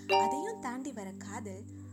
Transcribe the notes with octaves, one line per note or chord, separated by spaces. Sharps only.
G4 D5 G5 A#5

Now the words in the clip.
அதையும் தாண்டி வர காதல்